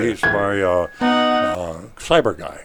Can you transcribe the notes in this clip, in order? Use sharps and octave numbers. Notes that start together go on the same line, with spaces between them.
G#6
B3 D#4 F#5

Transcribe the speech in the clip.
he's my uh, uh, cyber guy.